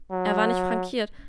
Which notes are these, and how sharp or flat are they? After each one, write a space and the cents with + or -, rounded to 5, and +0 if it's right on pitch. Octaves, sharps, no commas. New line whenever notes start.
F#3 -20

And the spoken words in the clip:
Er war nicht frankiert,